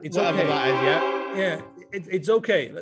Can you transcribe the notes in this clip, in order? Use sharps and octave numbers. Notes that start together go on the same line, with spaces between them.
C#4 E4 G4 C5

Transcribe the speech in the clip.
It's Whatever okay. that is, yeah. Yeah, it, it's okay.